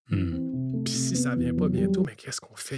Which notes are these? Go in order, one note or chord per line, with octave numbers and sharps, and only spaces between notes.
E3
C4
C3
A3
C3
B3
E2
F#3
G3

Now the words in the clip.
Hmm. Puis si ça vient pas bientôt, mais qu'est-ce qu'on fait?